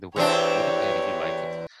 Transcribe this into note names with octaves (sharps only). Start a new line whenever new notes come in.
E2 C4 D4 G4 C#5